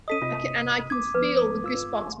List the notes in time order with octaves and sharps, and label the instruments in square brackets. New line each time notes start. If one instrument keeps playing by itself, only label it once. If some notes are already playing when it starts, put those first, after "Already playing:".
[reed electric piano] C#4 A4 D#5 [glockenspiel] D#6 B6 D#7
[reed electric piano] C3 D#5 [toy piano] F4
[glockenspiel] D6 G#6
[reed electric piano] F3 B3 [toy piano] B4
[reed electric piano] F4 E6